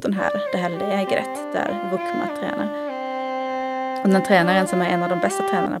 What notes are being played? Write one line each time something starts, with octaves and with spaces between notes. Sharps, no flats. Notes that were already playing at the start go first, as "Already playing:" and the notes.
D5
C5
G4
C4
D4
F4
F4
D4
C4
C4
D4
F4
G4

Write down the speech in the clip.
den här, det här lägret där Vukma tränar. Och den tränaren som är en av de bästa tränarna